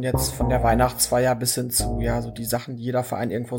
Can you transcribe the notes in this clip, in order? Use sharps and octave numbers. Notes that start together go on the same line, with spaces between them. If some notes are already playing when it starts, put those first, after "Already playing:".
C2 C3
A#1 A#2
G#1 G#2